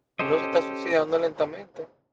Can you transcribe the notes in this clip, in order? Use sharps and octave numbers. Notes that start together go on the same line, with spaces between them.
C#4 G4 A4 C5 D#5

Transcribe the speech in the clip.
Uno se está suicidando lentamente,